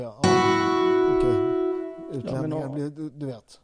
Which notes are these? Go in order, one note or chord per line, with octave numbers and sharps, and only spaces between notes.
E4 F#4